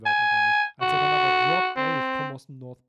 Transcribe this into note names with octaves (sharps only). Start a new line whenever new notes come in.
G#5
F#4
C4